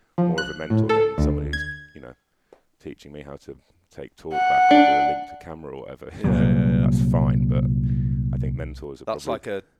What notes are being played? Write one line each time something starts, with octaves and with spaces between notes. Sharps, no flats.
F3
F#6
A2
A4
D2
G#6
F#5
D4
C2 A#2 F#3 G3